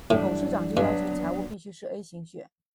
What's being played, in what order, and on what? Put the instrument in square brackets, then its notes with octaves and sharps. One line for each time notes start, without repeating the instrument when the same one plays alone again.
[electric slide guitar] F#2 E3 G3 D4 [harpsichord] A2
[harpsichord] G2 [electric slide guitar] F#3 B3 D4